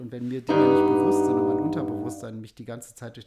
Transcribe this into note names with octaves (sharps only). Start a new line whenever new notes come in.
G2 B3 D#4 G4